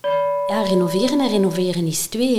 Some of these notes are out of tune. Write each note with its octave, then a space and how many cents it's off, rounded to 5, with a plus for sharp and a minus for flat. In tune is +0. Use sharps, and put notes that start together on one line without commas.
D5 -40 B5 +0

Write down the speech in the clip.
ja, renoveren en renoveren is twee.